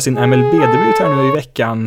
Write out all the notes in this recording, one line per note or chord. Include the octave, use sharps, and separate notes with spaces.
G#4
A4
C#5